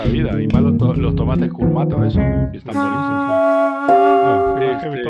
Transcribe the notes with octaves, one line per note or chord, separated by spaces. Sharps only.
F1 C#2 A#2
A2 D3
F#2 D#3 G3 A#3
A#2 D3 E3 B3
G1 E2 C#3
F3 B3
D#3 F3 B3
A2 D3
C2 F2 C#3 G#3
C#4
E5
G4 F5